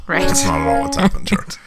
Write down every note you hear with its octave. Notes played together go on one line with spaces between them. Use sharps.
C#4 D4 F#4 A4 C#5
A#4 C#5 F5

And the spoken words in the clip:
Right. It's not at all what's happened here.